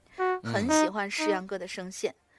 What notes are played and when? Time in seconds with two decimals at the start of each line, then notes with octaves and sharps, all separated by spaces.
0.19 F#4
0.69 D#4
1.19 D#4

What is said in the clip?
很喜欢石阳哥的声线。